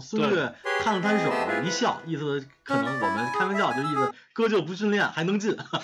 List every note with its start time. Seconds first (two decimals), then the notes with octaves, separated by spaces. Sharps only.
0.65 G4 G#4 B4 C#5 C6
0.86 A4 B5
1.03 C4 G#4 D#5
1.30 A3 B3 G4 C5 D#5 E6
1.48 E4 F4 G#4 B4
1.65 B4
2.70 C#4
2.86 D5
3.01 E4
3.17 G#5
3.34 G#4
3.54 E5
3.70 G#5
3.84 E6
3.95 G#4